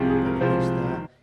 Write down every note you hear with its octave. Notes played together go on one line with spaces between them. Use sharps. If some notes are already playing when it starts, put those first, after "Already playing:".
Already playing: C2 C3 F3 G#3 C4
G#4
A#4
C2 C3 F3 G#3 C4 C5
D#3